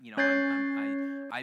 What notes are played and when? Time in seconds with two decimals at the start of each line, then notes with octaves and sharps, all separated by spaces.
0.17 C#4 C#5 G6 A6 C7